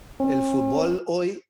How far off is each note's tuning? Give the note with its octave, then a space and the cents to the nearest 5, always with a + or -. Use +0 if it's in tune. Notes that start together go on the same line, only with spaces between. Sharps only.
C#4 -45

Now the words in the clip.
el fútbol hoy